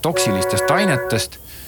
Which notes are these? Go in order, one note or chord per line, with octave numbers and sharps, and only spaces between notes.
F#4 A#4 B4 C#5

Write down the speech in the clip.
toksilistest ainetest,